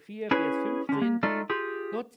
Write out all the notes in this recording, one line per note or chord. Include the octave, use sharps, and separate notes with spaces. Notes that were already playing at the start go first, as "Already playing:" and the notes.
C#4 E4 G#4 B4 C#5
D3 C#4
A#3
G#3 A3 D#4 F4 A4 D5
F4 G4 G#4